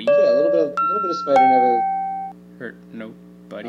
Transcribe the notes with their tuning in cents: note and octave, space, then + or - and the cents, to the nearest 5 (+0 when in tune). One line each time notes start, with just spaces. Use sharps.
D5 -30
E6 +40
G5 -15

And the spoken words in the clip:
Yeah, a little bit of a little bit of spider never. Hurt nobody.